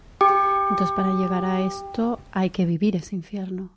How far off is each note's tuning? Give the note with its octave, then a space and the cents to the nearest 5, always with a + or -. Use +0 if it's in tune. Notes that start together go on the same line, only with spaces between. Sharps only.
G4 +0 G5 +15 D6 +25